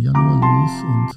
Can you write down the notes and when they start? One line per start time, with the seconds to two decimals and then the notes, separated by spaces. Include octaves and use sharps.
0.15 C3 F3 A#5 D6
0.42 A5 C6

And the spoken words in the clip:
Januar los und